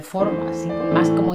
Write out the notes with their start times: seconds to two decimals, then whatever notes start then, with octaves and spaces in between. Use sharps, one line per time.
0.20 E2 E3 A3 C5
0.69 D5
0.80 C5
0.90 A2 E3 A3 A4